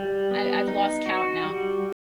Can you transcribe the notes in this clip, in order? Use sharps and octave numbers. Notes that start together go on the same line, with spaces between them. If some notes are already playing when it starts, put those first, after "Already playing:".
Already playing: G3
B3
D#4
F#4
G3